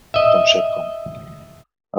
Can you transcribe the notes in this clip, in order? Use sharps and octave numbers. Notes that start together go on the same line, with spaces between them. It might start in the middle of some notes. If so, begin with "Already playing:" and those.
D#5 E5